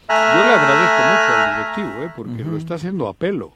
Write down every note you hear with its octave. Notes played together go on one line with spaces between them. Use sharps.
A3 E5 G#5 A#5 F6 F#6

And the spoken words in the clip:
Yo le agradezco mucho al directivo, ¿eh? porque lo está haciendo a pelo.